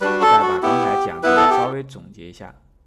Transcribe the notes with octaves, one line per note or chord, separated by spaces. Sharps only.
G3 D4 F#4 B4
A4
F#4
B3 E4 G4
B3 E4 B4
A4
G4